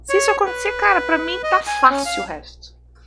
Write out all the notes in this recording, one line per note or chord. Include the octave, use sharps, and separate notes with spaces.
C#5
B4
D#5
G#5
C#4
F5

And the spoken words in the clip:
Se isso acontecer, cara, pra mim tá fácil o resto.